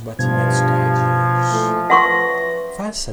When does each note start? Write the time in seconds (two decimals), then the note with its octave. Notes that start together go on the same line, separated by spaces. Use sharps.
0.19 G2 B2 F3 G#6
1.49 A#2 E3 A3
1.90 B4 F#5 C6 C#6 A#6